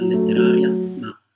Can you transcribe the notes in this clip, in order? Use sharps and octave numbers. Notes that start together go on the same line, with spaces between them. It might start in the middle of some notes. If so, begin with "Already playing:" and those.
Already playing: F#3
A3
F#3